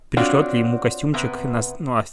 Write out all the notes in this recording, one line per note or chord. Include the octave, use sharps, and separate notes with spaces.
C4 D4 F4 F#4 C#5 D5
C3 B3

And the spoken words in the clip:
пришлет ли ему костюмчик на, ну,